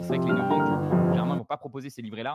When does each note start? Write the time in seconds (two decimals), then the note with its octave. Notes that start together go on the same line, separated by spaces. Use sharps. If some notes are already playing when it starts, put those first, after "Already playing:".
Already playing: F2
0.09 C3 F3 C4
0.29 G2 F6
0.39 G5
0.50 D3 A#3 A#5
0.60 F6
0.71 G1
0.91 F2 C3 F3
1.11 F2